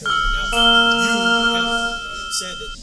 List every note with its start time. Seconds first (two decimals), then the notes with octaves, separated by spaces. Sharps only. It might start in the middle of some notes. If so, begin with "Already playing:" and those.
0.06 E6 F6
0.53 A#3 F6 E7 G7